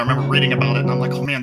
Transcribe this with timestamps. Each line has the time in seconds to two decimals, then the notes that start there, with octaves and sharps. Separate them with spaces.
0.07 C#3
0.32 F#3 B3
0.58 C#3
0.84 F#3 B3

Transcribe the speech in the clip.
remember reading about it and I'm like, oh man,